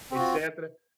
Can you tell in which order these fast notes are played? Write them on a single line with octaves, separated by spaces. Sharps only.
C4 F#4 F4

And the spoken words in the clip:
etc.